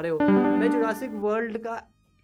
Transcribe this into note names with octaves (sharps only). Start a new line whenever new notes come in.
D4
G3
B3
D4